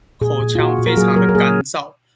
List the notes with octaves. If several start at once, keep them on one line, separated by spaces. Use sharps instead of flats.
A#2 G#4
A#2
F4
A#2 F#4
A#2
A#4
F#3 G#4
F#3 A#4
A#4
A#3 G#4